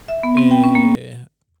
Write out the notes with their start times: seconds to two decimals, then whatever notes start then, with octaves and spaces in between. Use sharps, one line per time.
0.08 E5
0.23 B3
0.37 C4
0.51 G5
0.64 C#4
0.75 A#3